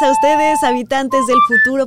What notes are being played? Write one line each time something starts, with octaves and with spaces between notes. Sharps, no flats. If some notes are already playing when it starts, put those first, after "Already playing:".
Already playing: A5
C6
D6
A6